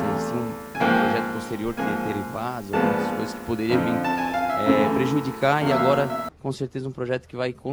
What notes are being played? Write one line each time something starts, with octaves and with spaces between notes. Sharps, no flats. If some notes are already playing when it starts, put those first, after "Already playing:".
Already playing: E2 C3 E3 A3 F5
G#5
G#2 F3 A#3 G5
G#2 F3 A#3 G#5
A#1 G#2 F3 G#3 B3 A5
F2 D3 F3
A5
G#5
F5
E5
F#2 C#3 E3 A3
E2 B2 F#3 A#3 F5
E5
F5
E5